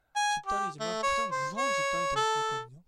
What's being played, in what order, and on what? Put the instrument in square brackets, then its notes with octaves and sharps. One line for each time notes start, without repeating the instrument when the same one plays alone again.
[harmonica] G#5
G4
A3
C#5
C5
C#5
A4